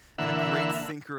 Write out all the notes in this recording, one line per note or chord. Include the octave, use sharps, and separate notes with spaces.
D3 E3 A#3 E5 F#5